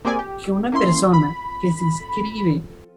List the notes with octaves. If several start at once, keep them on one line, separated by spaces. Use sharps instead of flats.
A#3 C4 G4 G#4 D5 G#5
G4
A#3 C#4 E4 C6
B5